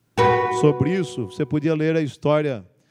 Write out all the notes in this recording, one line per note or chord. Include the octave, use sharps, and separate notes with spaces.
F#4 B4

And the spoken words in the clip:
sobre isso, você podia ler a história